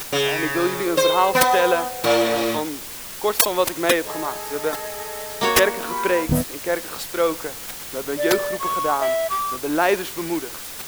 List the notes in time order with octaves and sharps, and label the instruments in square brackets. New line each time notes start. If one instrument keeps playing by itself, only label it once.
[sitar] C#3
C5
B3
A2
[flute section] G#4 A4 D#5
[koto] A#3 F#4 C#5
[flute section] F4 G4 B5
[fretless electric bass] D1 D#3 B3 [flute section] D#4 E4 D5
[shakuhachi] D5
C#6
E5
D6